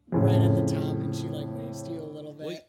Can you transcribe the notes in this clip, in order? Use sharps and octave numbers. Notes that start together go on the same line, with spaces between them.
F2 A2 C#3